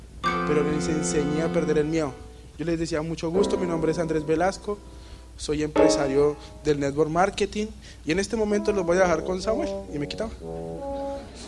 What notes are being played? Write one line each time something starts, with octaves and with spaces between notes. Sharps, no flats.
F3 B3 C4 A4 D6 G6 C#7
G3 A#3 C4 E4 A4
D#4 G#4 A4 C#5
E4
C#2
G3
F#2
E2
C#4